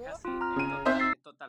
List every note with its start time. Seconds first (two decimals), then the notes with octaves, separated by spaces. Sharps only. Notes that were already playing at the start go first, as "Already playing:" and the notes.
0.25 C4 F4
0.41 A#5 F6
0.56 C#3 D#7
0.85 C4 D#4 C5 E5
1.00 E6 A6 C7